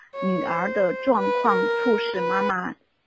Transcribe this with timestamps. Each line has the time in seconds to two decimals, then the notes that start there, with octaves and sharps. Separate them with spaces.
0.15 C#5
0.48 C5
1.15 B4
1.49 A#4
2.17 B4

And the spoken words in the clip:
女儿的状况促使妈妈。